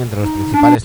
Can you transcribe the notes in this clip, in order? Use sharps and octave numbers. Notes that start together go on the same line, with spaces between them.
D#4
D4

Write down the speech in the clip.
entre los principales